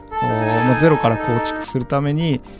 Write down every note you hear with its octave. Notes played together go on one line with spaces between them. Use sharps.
A4
A5
D#4
G#5
A4 A5
D#4 G#5
A4
D#4
A4
D#4